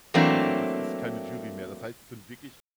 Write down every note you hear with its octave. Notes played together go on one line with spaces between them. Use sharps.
E3 F#3 A3 A#3 C4 D4